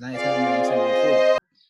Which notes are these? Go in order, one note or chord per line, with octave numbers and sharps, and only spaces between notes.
C4 F4 G#4 D5 F5
C5 D#5